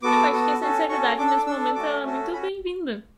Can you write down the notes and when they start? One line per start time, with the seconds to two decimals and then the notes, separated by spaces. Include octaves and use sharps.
0.03 B3 F#4 A4 D6
0.31 B3 F#4 A4
0.61 C#4 F#4 A4
0.89 C#4 F#4 A4 C#6
1.18 D4 A4 D6
1.27 E6
1.37 D6
1.46 D4 A4 E6
1.75 A3 C#4 F#4 A4 D6
2.03 A3 C#4 F#4 A4
2.32 C#4 F#4 B5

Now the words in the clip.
Eu acho que a sinceridade nesse momento ela é muito bem-vinda.